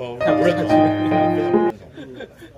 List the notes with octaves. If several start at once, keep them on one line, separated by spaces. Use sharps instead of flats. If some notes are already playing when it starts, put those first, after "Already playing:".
D#5
G#2 D5 F5
G#2 D#5 G5
F3 D#5 G5
G#3